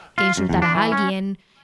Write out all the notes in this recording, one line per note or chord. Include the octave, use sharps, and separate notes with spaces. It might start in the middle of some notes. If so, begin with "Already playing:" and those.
F4
F#2
E2
D4
E3
C#4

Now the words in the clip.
que insultara a alguien,